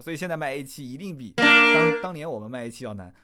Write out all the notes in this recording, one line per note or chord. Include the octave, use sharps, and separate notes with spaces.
A#3 D4